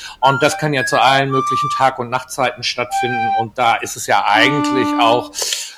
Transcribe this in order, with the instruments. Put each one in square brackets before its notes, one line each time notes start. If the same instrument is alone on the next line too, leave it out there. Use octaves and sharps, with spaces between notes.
[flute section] F6
G5
G#6
F5
D6
G5
[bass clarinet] D4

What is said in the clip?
Und das kann ja zu allen möglichen Tag- und Nachtzeiten stattfinden. Und da ist es ja eigentlich auch